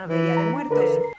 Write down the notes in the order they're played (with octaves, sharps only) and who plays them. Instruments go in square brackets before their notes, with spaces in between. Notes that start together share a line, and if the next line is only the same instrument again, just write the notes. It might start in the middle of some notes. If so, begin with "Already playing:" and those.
[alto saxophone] E3
[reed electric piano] A#5
[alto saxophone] D4
[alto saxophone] D3 [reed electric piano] A#4 B4 A#5